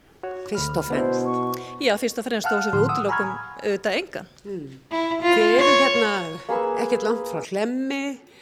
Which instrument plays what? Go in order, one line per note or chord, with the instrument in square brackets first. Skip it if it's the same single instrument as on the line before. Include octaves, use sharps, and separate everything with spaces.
[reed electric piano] F#4 C#5
[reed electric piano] D2 F6 [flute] B5
[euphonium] B2 [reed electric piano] B3 D4 E4 [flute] C5
[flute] C#6
[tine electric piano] F5 F#5 A5 F6 F#6
A2 D3 F3 C6
F#5 D#6 E6
G#5 A#5 B5 C#6 F6 G#6
[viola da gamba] E4
F4
C#5
[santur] A#3 G#4 B4 E6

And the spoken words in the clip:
fyrst og fremst. Já, fyrst og fremst þó sem við útlokum auðvitað engan. Mm. Þið eru hérna ekkert langt frá hlemmi,